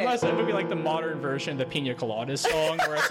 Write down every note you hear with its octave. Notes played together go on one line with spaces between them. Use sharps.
E3 F3 A#3 B4 C5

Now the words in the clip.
Unless it would be like the modern version of the Pina Coladas song, where it's